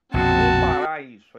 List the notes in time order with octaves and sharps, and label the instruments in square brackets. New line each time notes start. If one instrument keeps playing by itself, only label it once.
[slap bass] A#1 F2 B2 [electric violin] C4 A5 [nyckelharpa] F#4